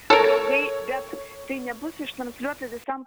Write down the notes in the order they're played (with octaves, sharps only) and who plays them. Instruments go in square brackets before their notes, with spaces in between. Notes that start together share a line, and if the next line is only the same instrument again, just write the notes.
[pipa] A4 A#4 [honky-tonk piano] C#5